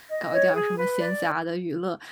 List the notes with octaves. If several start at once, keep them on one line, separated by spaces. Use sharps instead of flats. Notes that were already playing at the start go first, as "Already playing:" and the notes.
D#5
C#5
G#4
B4
D5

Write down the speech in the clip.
搞一点什么闲暇的娱乐。